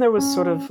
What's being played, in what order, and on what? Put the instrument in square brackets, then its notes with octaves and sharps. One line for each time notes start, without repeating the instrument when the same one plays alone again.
[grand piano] C#4